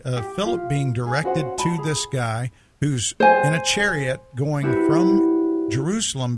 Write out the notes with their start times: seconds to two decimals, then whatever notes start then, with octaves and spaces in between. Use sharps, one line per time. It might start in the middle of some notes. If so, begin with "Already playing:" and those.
0.16 G4
0.46 F4
1.06 G#4
1.24 C#4 F#4 C5 F#5
1.58 A5 B5
1.78 G#4
3.20 C5 G#5
4.62 C4 D4 E4 F#4 G4 B4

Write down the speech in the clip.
of Philip being directed to this guy who's in a chariot going from Jerusalem